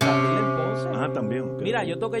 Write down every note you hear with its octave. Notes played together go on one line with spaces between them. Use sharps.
C3 C#4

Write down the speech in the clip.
Candil en Ponce. Ah, también. Mira, yo tengo que